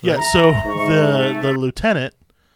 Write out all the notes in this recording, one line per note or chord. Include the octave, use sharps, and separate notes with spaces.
E5 A#5
G#2 C#6
A3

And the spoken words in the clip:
Yeah, so the the lieutenant